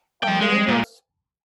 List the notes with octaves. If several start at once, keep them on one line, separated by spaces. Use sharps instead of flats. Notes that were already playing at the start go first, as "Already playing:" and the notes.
F3 G3 G5
G#3
A#2